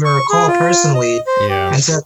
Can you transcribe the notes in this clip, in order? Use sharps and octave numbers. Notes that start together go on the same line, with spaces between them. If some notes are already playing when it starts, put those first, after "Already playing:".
C#6
G#4
F4
D#5
C5
G4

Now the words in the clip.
her a call personally, Yeah. and said,